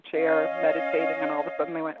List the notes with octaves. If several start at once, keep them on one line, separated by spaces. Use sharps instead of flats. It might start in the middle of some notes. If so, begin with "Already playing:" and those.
C#4 C#5 D#5 F5